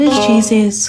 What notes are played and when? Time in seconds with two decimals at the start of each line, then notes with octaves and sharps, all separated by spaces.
0.06 C4
0.11 C#4
0.17 G#3